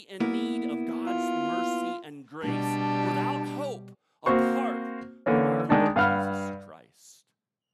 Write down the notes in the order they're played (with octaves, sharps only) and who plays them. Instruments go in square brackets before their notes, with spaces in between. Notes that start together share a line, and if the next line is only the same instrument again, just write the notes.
[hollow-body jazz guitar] A#3 B3 E4
[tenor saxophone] F4
[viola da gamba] B2 G3 G4 [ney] D4 [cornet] A5
[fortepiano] A#3 C4 F#4 C5 C#6
D3 E3 A#3 C#4
D#3 G#3 D4 D#4
G2 F5 F#5 B5 F6